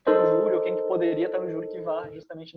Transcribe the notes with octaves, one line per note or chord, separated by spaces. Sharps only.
D#4 A4 A#4 C5 D#5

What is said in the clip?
tá no júri ou quem que poderia estar tá no júri que vá justamente